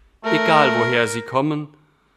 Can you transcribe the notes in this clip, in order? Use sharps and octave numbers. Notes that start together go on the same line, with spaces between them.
A3 A#4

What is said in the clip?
egal woher sie kommen